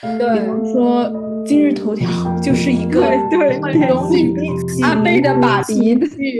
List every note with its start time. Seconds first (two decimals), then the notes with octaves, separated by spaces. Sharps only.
0.03 A3 F5
0.28 A3
0.52 A3
0.77 A3 D#5
1.02 A3
1.14 D#5
1.26 A3
1.51 G3
1.75 A#3
2.00 F2
2.25 A#3 G5
2.50 F2
2.74 A#3
2.99 G3 A5
3.24 G3
3.49 D#3
3.73 F2 A5
3.81 G5
3.88 A5
3.98 G3
4.11 A#5
4.23 F2
4.47 C3 C6
4.73 C3
4.85 A5
4.97 C3
5.22 C3 A5
5.46 C3